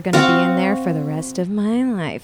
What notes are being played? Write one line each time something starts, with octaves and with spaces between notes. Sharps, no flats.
C4 F#4 F5